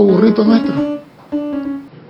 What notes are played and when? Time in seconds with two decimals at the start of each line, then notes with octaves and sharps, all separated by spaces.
0.08 G#3
0.17 A3
0.27 G#3
0.46 D4
0.50 C#4
0.64 C#4
0.77 D4
1.32 D4
1.53 C#4
1.65 C#4